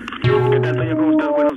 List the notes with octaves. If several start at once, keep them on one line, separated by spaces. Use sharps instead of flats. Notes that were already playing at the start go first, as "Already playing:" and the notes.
B2 G#4
D#4
D4